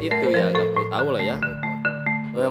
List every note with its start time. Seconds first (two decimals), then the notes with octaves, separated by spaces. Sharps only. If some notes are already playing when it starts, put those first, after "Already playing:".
Already playing: A2
0.11 A3 A#4
0.24 C5
0.34 F3 A#4
0.54 A2 A4
0.76 A2
0.99 D3
1.20 A3
1.42 D3
1.63 A3
1.85 D3
2.06 A3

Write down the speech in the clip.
iya, itu. ya iya, nggak perlu iya. tahu lah ya, ya, baru tahu. Ya,